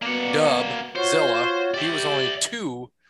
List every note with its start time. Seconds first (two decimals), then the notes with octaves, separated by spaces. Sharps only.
0.02 B2 A#3 D5 F#5
0.96 F4 F#4 C5 C#5
1.74 G4 D5 E5